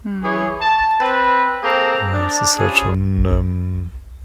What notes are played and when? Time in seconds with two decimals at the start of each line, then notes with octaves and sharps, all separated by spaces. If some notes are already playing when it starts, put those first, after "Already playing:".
0.23 E3 G#4 C#5
0.61 A5
1.00 C4 B4
1.63 A#3 C4 G#4 A4 G5 A#5
2.12 D4
2.58 F3 G3 C#4 G#4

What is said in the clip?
hm. Aber es ist halt schon, ähm,